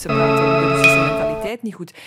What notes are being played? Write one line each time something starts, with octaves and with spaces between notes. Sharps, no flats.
C#3 A3 E5 D#6
D#7